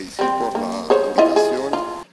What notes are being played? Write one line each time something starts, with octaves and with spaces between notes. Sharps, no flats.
G3 C4
A#3
G#4 C5 C#5
E4 F4 D#5
G#4
F4